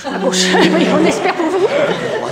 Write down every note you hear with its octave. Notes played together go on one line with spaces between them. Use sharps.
F#3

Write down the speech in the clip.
À gauche, on espère pour vous.